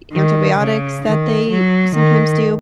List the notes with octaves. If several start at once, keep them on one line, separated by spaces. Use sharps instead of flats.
D#3
C#3
D#3
F#3
D#3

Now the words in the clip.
antibiotics that they sometimes do,